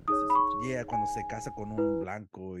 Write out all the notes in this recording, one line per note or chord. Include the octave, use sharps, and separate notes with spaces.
D#4 G#4 C#5 D#6
B5
C#6
G#5
E4 B4